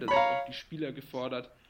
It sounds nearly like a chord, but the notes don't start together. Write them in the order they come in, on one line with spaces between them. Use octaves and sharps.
B5 C#5 A#5 F5